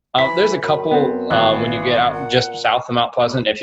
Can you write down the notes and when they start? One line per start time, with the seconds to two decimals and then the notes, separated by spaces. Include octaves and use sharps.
0.19 E3 B5 B6
0.63 F#2 B5
0.91 B3 C4
1.30 G#1 E3 F5 F#6
2.13 A#2 F#5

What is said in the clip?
Uh, there's a couple um, when you get out just south of Mount Pleasant if